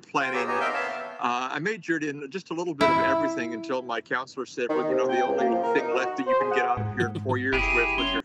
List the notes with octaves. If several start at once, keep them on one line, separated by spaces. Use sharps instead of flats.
F4 C5 G5
B3 G4 G#4 C#5 A#5 E6
B3 D#4 G4 C#5 D#5 G#5
C4 A#4 E5 F5 G5 G6
B3 C#5 E5 F5 A5
E4
D#3
C3
G5
C#2
A#3
F3
A#4
D#4
F#4
C5
G#4
F#5
G#2
F#1 E4 G4 G#4
F#3 C#4 C#5 C6